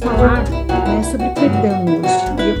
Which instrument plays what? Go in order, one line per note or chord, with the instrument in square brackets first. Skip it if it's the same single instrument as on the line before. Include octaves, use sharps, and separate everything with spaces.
[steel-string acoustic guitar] G#2 A#3
F#3
B3
C#4
E4
A#2 F#3 F#4
E4
E4
F#4
D#2 C#3 F#3 E4
F#4
F#4
E4
G#2 F#3 F#4
E4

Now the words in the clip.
falar né, sobre perdão hoje. E eu